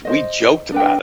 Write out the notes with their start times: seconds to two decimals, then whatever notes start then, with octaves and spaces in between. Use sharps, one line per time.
0.05 C5 D#5
0.72 D4 B4 G5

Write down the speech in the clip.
we joked about